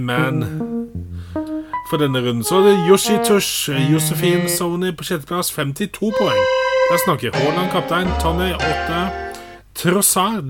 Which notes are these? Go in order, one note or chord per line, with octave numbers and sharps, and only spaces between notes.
D#3
A#3
F2
D#4
B5
G#4
A#3
D#3
F3
C5 B5
D#3 G3 A#3 C4 C#4 D5
D2 G#3 A#3
A3 C4 F4 G4 F5